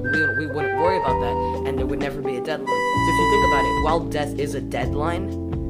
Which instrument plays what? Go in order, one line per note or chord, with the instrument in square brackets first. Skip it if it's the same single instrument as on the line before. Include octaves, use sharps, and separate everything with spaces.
[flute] G6
G5
A#5
A#5
[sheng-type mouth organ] B5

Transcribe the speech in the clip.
We, we wouldn't worry about that, and there would never be a deadline. So if you think about it, while death is a deadline,